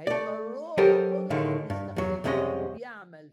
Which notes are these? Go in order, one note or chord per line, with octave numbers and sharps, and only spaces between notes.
A3 D5
F#3 G4 A4 A#4 C5 D#5
C#2 A2 D3 D#3 G#3
G2
E2 F#3
C2 F2 C3 G#3 C#4 D#5